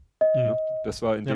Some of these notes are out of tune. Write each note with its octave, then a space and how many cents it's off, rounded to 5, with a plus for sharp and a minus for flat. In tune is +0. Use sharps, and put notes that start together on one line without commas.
D#5 +20